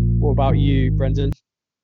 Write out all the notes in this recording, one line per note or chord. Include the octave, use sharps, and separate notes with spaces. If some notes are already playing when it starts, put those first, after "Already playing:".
Already playing: A#1 A#2 F3
G#1 G#2 D#3